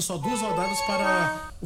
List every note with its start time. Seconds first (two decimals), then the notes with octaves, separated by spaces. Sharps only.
0.22 A4 B4 A5
0.61 C#5 C#7
1.04 D#4